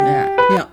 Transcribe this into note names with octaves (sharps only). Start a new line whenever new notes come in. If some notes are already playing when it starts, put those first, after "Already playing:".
Already playing: G4
B4